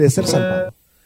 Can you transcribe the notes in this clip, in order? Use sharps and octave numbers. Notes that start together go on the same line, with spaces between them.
A#2
F#3
E3
F#3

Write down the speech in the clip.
de ser salvado.